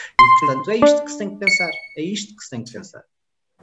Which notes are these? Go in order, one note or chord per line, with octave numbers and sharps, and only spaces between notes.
C6
D4
C#7